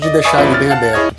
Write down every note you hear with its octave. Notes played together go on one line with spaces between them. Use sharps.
D5 D#5
B4 D5 E5 G#5 C#6 D#6
G#1 F2 C#4 F4 B4 E5
F6 A6
F5 F#5 A5
E4 G#4 C#5 D#5 G#6